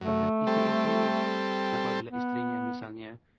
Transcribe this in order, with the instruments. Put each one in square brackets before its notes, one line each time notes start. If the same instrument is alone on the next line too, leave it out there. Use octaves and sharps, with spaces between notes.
[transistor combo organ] F#2 [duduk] A3
[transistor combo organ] G3 C4 A4
[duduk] B3